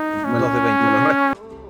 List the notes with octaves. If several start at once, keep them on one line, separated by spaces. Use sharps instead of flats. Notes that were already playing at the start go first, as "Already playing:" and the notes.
Already playing: D#4
C#4